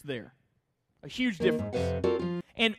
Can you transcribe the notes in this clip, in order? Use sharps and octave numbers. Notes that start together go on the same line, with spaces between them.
D#3 A#3
G#2
F2 C3 B3 B4 F5 F#5
C4 F4 F#4 A4 A#4 D5
F3 F4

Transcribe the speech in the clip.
there. A huge difference. And,